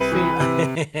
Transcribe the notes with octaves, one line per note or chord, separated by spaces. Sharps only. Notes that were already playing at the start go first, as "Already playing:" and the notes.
Already playing: C2 B4
E3
C3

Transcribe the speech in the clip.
feel